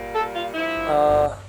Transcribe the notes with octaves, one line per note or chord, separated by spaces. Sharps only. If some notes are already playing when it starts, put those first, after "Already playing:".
Already playing: A#2 G3 A#3
A4
F4
G2 F3 A#3 E4